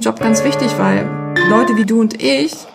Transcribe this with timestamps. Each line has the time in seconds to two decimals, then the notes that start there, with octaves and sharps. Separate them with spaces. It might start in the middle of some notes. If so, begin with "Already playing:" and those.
0.21 D3 G#3 D4 C#5
1.36 F4 C6 A6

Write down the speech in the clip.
Job ganz wichtig, weil Leute wie du und ich,